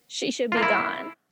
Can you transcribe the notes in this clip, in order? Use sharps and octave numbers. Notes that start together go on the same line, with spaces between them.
F4
A#3
E4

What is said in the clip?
She should be gone.